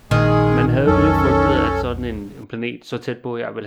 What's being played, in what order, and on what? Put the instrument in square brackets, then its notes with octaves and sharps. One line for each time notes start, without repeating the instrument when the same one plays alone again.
[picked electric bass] A#1 A#2 [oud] D#3 [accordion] G#3 G#4
[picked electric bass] B1 F2 F#3 [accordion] C#4 A4